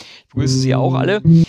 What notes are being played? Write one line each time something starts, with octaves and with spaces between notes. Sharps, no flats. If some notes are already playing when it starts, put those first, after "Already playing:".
C3
E3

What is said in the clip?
Ich begrüße Sie auch alle.